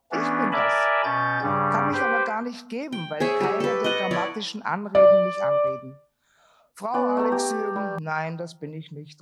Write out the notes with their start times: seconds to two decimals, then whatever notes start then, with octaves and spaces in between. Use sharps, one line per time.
0.12 E3 A3 B3 C#4 D4
0.52 A#4 D5 E5 G#5 A5 B5
1.04 B2 C#4 G6 A6
1.42 G2 C#3 G3
1.93 G4 B4 C5 G5
2.92 G5
3.20 G#4 C5 C#5 E5
3.40 G3 G4
3.60 A4 B4
3.84 D#5 F#5
4.11 E4 C#5 D5
4.95 D5
6.94 B3 D5
7.17 A3 A#5
7.32 G4
7.76 G3